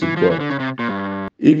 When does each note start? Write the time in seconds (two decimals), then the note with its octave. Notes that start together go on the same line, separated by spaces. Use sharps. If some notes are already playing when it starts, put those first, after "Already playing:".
0.02 E3
0.17 F3
0.31 E3
0.40 D3
0.50 C#3
0.60 C3
0.79 A#2
0.89 G2